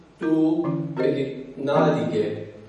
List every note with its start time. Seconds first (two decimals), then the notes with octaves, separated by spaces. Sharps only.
0.22 E4 F4 A#4
0.64 D3 E3 C#4 E4
0.97 C4 F#4 G4 A#4 C5 D#5
1.75 E3 B3 C#4 F#4 E5 D6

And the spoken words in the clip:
du Begnadige,